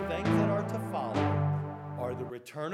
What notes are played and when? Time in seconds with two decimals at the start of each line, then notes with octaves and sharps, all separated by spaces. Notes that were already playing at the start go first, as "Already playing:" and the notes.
Already playing: E2 G3
0.25 A2 E3
1.14 G2 D3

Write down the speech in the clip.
things that are to follow are the return